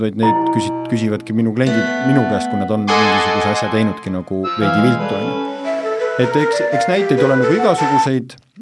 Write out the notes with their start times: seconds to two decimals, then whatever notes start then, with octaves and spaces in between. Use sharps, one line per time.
0.23 B2 E4
1.67 A3 B3
2.87 A4 D#5 F#5 G#5 C6 D6
4.44 F3 E6
4.61 E3 F5 G#5
4.76 G#3
4.99 G3 A4 B4
5.19 C#4
5.65 E5
5.83 A4
5.99 B4
6.23 A#5
6.38 A#4
6.52 D5
6.71 F5
6.95 G4
7.16 B4
7.42 A4
7.57 F#5
7.77 A5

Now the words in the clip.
vaid neid küsi-, küsivadki minu kliendid minu käest, kui nad on mingisuguse asja teinudki nagu veidi viltu, on ju. et eks, eks näiteid ole nagu igasuguseid,